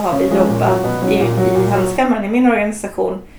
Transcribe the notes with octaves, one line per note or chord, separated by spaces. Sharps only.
C#3 C#4
F3 G#3
A#2
F#3
B2 B3
F#3 C#4
A#2 F4
F#3
A#2
F#3